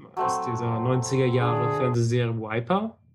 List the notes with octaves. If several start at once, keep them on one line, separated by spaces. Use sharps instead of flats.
F#3 A3 C4
D4 G#4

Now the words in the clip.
aus dieser 90er Jahre Mhm. Fernsehserie Viper,